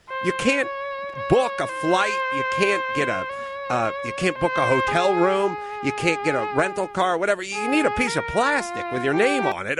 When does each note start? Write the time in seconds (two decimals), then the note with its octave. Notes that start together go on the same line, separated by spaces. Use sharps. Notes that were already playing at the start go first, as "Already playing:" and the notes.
0.09 C5
0.63 C#5
1.16 C#5
1.70 C5
3.29 C#5
4.36 C5
4.89 G#4
5.42 G#4
7.54 G#4
8.07 A#4
8.60 F4
9.13 G4